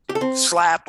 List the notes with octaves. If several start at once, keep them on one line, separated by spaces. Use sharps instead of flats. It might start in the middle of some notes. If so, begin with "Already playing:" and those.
G4
A4
C4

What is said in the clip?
slap